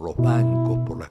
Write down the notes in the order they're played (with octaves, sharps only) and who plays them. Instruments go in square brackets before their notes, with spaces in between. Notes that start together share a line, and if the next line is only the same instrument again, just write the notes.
[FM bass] B2 [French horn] E4